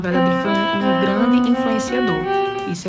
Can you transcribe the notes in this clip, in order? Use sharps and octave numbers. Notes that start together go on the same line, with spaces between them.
C4
E4
C4
B3
C4
F#4
G4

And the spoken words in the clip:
verdade, ele foi um, um grande influenciador. Isso